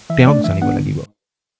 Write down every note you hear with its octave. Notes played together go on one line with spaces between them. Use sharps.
E3 E5
A3 D4 D5
E3 E5
B3 D4 F#5
D3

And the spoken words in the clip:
তেওঁক জানিব লাগিব।